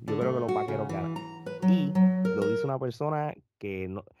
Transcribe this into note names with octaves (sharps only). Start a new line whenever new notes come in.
D3
A3
F#4
C#3
E3
A#5
B4
F#3
F#3
A#4
A#4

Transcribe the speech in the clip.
Yo creo que los vaqueros ganan. Y lo dice una persona que no,